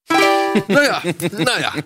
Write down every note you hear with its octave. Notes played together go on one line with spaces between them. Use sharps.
E4 G4 D5 G5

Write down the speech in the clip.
naja, naja.